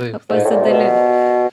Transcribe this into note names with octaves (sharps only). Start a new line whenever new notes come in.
G#2
A2
A#2
C3
B2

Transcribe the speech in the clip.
Pasidalink.